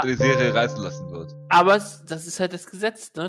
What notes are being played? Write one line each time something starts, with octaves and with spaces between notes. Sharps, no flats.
D3 C5